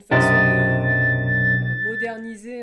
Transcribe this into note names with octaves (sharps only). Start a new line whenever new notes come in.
B1 F#2 C3 D4 G4 D#5 A6